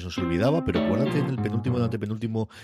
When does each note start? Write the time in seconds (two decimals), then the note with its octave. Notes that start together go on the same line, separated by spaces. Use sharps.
0.18 C4
0.75 A3 D#4 G4 C#5 D5 E5
1.06 B2 E3 F3 A#3 F4 G4
1.38 G#2
1.66 F#2 A#2